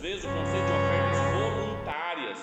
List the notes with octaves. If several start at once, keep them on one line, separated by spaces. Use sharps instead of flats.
G2 C#3 F3 C#4 B4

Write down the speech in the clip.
vezes o conceito de ofertas voluntárias.